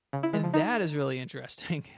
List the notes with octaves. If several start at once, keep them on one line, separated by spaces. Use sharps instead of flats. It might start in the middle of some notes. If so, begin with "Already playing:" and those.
C#3
E4
G#3
F3
D#4